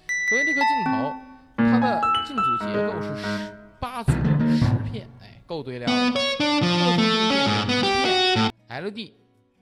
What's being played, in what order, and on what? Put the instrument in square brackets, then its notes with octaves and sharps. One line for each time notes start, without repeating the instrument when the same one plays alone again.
[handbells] B6
B6
A5
C4
[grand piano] A#2
G#5
E6
F#7
E6
G#2
G#3
G#2
G#2
[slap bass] C2 B2 D#3 E3
D3 E3 G#3 A3
D#3 A#3
G#2 B2
[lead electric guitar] B3
C#5
D4
F3
A3
C#4
G#2
B3
G4
F#4
A2